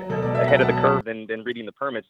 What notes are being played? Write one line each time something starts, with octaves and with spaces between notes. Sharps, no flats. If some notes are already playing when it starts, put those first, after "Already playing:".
Already playing: F#3
B2 A4
B2 D5
E5
F#3 F#5
B2 A5
F#3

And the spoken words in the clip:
ahead of the curve than, than reading the permits.